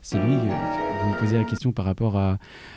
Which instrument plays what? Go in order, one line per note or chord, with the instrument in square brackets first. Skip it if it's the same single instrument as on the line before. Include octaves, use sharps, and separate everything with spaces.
[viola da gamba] E3 G3 [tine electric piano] F3 D4 F#4 [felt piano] A#3 E5
[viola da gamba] E2 C#3 [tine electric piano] D#4 D5 G#5 [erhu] A#4 [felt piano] G5
[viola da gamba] F2 [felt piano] G#4 B4 E5 [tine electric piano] A#6
[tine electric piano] A#3 [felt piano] F6